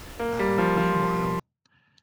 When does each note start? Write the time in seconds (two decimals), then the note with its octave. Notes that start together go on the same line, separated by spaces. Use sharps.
0.19 A#3
0.39 G3
0.58 F3
0.77 F3